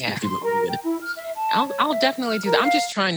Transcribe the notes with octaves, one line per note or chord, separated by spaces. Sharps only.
C6
A#4
G5
E4
F6
E5
A5
C#5
E5
F6
A#4
F5